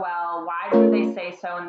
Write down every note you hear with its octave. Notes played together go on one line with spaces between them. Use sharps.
A3 C#4 F4 A#4 C#5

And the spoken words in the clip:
well, why didn't they say so in